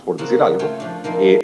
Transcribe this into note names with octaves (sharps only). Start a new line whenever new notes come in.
C#3 A#3 C4 F#4 F#5 A5
A3 F4 C#5 G5
F3 D4
D#3 F3 A#3 C4 E4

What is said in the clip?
por decir algo, eh,